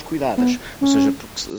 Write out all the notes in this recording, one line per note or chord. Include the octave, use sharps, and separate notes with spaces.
B3
C#4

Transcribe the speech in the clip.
cuidadas. Ou seja, porque